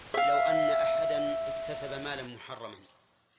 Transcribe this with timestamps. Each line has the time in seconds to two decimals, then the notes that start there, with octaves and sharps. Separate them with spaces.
0.14 E5 F5